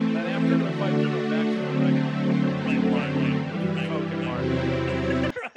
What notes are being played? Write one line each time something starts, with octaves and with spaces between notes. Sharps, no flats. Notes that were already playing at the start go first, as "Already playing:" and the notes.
Already playing: E3 A3 C4
D3 A3 D4 F#4
D3 F#3 A3 C4
F#2 D3 F#3 A3 C4
G2 E3 G3
E2 C3 F#3 C4 E4